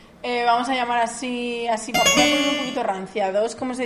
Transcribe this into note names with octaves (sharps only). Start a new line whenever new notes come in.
F5
C#5
D4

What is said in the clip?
eh, vamos a llamar así, así, voy a ponerme un poquito rancia, dos, ¿cómo se